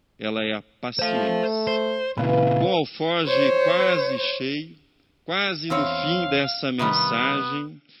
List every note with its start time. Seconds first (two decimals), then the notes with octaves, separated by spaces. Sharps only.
0.99 A3 C5 F5
1.67 C5
2.17 A#2 C#3 E3 B4 F5
3.27 C5 C#5
5.70 E2 C4 C#5 F5
6.79 C3 D#3 G3 B3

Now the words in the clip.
ela é a paciência com o alforge quase cheio, quase no fim dessa mensagem,